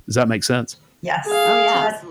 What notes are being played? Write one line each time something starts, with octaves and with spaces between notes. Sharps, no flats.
G#4 F5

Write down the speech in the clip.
Does that make sense? Yes. Oh yeah.